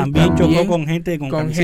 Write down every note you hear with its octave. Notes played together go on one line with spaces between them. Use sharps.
E2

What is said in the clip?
También, chocó con gente con, con camiseta.